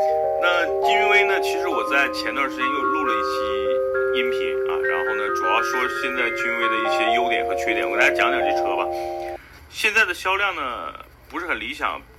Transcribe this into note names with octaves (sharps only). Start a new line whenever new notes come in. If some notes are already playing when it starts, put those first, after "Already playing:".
Already playing: G4 D#5 G5
A#4
C#5
C#5
C#5
G4
G4 F5 G#5
G4
G4
G4
G4
C#5
C5 C6 D#6
D#4
C5
D#4
D#4
D#4
D#4 C#6 F6
G4
C#6 F6
G4
C5 D#6 G6
G4
C5
G4
C5
C5
G4 F6 G#6
G4
G4
G4
G4
G4
C5 G6 A#6
G4
F6 G#6
G4
F4 D#6 G6
C#5 D#6 G6
F4 F6 G#6
G#4 G6 A#6
F4
F6 G#6
C#5
F4 G#6 C7
C#5
F6 G#6
C#5
C#5 C#6 F6
F4
D#5 G5
F4
A#4 F5
C#5
A#4
C#5
F4
C#5
F4 D#5
F4
F5
F4
C#5 D#5 G5
F4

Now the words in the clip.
那君威呢？其实我在前段时间又录了一期音频啊，然后呢，主要说现在君威的一些优点和缺点，我给大家讲讲这车吧。现在的销量呢不是很理想，